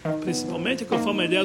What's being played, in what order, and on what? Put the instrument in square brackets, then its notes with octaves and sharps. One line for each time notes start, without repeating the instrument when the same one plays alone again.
[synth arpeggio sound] D#3 [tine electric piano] D#4
[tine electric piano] B3
F3
F3
[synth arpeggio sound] A#3 [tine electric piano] D#4
[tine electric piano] D#4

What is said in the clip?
Principalmente conforme a ideia